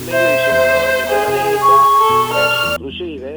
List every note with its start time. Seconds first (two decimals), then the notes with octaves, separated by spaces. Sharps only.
0.13 C5 E5
0.52 C5
1.09 G#4
1.62 C#6
1.99 A4
2.34 D5 F6